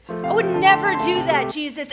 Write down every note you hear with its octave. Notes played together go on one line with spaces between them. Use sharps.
F3 A3
C3 F5
F3 A3 G5
D3 A5
A5
A3 C6
D3 A5
C6
A3 A5
C3 A5
A3 G4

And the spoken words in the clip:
I would never do that, Jesus.